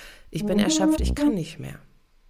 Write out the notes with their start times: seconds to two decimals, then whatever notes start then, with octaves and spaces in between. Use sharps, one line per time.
0.40 G#3
0.67 D#4
0.98 B1
1.17 D4